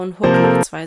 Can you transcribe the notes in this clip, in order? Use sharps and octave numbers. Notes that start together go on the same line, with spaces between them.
C3 F3 A#3 C5
A#4
A4